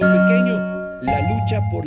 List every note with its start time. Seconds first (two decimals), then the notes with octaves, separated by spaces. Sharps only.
0.01 F#3 C#4 D#5 F6
1.07 F2 G#2 F5 G#5